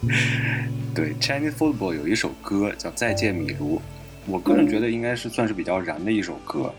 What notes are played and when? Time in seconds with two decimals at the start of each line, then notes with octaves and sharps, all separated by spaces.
0.03 A#2 C#3
3.08 G2 D5 G5
3.40 C#3
4.46 G#3 D4 D#4 F4 C#5 F5